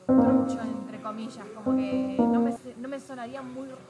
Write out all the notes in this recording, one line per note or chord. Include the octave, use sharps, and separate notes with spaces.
C4
A#3
C4
C4
C4
A#3